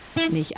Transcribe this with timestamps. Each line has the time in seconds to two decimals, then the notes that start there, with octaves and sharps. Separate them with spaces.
0.17 E4